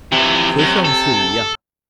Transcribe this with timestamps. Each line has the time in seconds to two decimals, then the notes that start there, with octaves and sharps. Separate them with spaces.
0.12 C3 E3 F3
0.58 F#2
0.84 A4